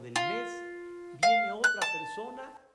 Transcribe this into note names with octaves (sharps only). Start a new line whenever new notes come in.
F4
F5
F#6
A5